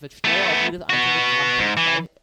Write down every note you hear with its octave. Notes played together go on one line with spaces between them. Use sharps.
A3 B3
B3 F#4
G#2
E3